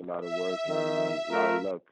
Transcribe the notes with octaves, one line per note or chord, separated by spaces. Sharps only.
E5
D#3
A3 F4 A#4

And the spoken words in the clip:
a lot of work and you know a lot of luck